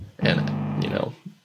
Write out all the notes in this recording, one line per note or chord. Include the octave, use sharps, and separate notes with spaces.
G2 D3 G#3 A#3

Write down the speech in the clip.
and, you know,